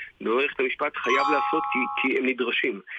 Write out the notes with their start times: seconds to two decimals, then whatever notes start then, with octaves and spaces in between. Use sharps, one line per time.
1.04 C#6
1.09 C6
1.14 E6
1.19 G#5
1.24 D#6